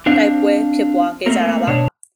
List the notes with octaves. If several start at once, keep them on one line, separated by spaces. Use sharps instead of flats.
C4 D4 C5 F5
A3 A#3 C4 A#4
B2 D4 C#5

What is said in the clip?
တိုက်ပွဲဖြစ်ပွားခဲ့ကြတာပါ။